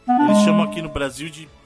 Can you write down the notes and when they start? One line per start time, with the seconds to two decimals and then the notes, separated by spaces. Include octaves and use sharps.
0.09 B3
0.18 D4
0.28 G#3